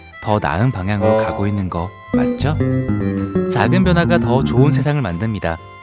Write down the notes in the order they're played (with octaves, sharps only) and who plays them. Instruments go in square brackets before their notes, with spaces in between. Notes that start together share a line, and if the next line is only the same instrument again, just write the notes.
[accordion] A2
[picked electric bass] B3
G1
C3
G#2
G2
F#3
B2
D#2
A#2
A#2
D2
C3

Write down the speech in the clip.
더 나은 방향으로 가고 있는 거 맞죠? 작은 변화가 더 좋은 세상을 만듭니다.